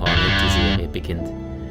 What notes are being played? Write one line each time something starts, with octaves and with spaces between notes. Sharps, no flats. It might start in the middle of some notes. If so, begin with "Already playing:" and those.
E2
E3
G2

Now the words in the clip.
Hornet die Serie beginnt.